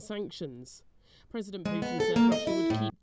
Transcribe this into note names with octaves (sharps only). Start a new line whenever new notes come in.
G#3
B3
A4
A#3
D#5
E4
A2